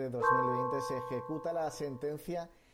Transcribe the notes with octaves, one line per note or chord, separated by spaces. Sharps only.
A#4 B4 A5 C6 C#6 G6